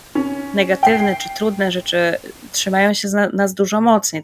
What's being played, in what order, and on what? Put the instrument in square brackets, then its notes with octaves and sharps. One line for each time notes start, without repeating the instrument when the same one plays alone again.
[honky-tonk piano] C#4
G5 C7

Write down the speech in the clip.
negatywne czy trudne rzeczy trzymają się nas dużo mocniej.